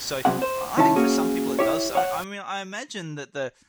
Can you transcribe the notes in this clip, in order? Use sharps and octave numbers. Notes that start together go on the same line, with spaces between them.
C2 F#2 C3 G#4 F#5
C5
C2 D#3 C#4 E4 D5 A5
A#3 C#4 F#4 G#4
E4 G4 C#5
C#5 F#5